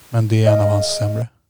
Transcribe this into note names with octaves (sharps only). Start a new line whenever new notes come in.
G#4 D#5 F5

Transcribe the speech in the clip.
Men det är en av hans sämre,